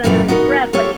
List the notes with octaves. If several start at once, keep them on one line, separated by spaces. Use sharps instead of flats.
F#2 A#2 E3 G3 A3 B3
B3 D#4 F#4 G#4 A#4
F4 G4 A4 C#5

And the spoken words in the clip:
under his breath, but he